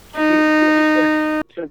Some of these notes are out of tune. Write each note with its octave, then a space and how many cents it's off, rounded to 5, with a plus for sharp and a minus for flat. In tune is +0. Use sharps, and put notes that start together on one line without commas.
D#4 -15